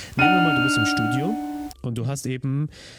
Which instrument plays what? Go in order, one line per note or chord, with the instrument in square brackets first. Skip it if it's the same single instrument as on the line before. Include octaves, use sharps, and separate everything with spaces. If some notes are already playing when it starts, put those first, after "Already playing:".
[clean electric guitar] D4 D#4 [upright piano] F#5 D#7 [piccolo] F6